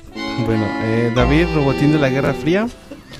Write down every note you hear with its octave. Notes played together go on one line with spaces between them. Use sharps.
A2 C#4 F#5 C6
F4 B5
A#1 E3 D4 G4 F5 C6
E2 F3
B2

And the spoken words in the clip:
Bueno, eh, David, Robotín de la Guerra Fría.